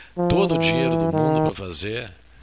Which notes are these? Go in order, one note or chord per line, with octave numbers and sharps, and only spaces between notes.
F3
E3
D#3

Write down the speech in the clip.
todo o dinheiro do mundo para fazer